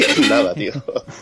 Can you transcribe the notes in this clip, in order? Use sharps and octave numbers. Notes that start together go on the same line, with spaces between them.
C5
D4
A4
C#4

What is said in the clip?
en nada, tío.